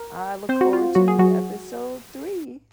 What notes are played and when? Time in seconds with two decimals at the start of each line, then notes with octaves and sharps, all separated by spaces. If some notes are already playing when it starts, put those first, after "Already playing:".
Already playing: A#4
0.49 C4 C5
0.61 F#4
0.73 F4
0.95 F#3 F#4
1.08 G#4
1.19 F#3 F#4